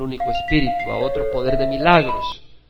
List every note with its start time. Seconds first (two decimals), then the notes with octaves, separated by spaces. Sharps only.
0.20 F5
0.35 F7
0.48 B6
0.67 F5
0.80 C7
1.01 C#5
1.15 A4
1.32 C5
1.48 E5
1.80 D#5
1.92 E7
2.09 B5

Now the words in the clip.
único Espíritu, a otro poder de milagros.